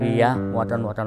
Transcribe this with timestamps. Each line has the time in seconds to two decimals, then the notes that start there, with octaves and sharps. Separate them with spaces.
0.01 C3
0.35 G2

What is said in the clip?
iya, muatan-muatan